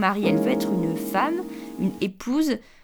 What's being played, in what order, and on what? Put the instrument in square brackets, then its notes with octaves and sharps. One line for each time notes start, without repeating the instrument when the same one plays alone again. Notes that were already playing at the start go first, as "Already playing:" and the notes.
[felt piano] E3 G#3 A#3 C#4 D#4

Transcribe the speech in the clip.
mari. Elle veut être une femme, une épouse,